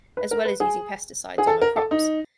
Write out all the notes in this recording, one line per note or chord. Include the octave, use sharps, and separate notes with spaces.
B4
A#4
B4
G#4
G#4
A4
A#4
A4
D#4